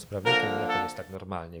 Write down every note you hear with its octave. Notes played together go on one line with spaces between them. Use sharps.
D3 F3 A#3 A#4
A4